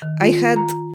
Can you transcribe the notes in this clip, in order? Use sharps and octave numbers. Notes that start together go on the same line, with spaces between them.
D#3
F4
A#5